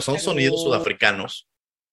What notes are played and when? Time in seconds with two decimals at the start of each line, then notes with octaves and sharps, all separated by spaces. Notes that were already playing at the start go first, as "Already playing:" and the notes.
0.23 E3